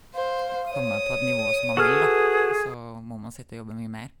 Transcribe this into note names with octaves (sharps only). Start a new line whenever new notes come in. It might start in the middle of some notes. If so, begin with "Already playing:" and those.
C5 F5
C#5 D#6
F#4 G#4 A4 B4 F6